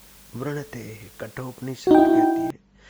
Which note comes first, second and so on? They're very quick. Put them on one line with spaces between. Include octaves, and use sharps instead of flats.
F#4 D#4 G5 E4